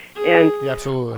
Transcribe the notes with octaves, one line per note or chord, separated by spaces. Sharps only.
G#4